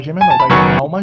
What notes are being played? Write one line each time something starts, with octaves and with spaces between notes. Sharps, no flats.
G#5
A5
B5
F#1 F#2 D#3 F#3 B3 C#6